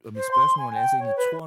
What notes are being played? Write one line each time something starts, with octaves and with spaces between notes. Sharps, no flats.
C5
C6
G#5
G5
C#5
B4